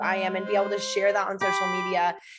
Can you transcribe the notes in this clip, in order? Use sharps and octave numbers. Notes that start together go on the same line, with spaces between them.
G#3
C5
G4 B5 D6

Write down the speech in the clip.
I am and be able to share that on social media